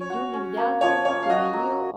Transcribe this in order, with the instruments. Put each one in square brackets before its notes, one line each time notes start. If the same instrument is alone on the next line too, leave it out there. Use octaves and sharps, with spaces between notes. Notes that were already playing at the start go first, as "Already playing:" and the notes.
Already playing: [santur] C#4 [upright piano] C#5
[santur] F#4
C#4
A#3
[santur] F3 [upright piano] C#5
[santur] C#4 [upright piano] C#5
[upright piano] F5
[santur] F#4 [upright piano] D#5
[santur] F#3